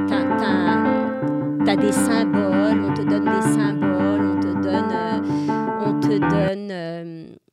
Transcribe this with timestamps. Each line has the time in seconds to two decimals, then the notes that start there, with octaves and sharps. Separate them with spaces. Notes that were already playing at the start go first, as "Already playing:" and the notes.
Already playing: G2
0.11 C4
0.30 A3
0.49 G2
0.67 A3
0.85 C4
1.04 C4
1.22 D3
1.41 D3
1.60 G2
1.78 C4
1.96 G2
2.15 G2
2.33 G2
2.52 G2
2.71 G2
2.88 D3
3.07 G2
3.26 A3
3.45 D3
3.63 D3
3.82 G2
3.99 G2
4.19 G2
4.37 G2
4.55 G2
4.73 A3
4.93 A3
5.11 G2
5.29 D3
5.48 A3
5.67 A3
5.85 D3
6.03 D3
6.22 E2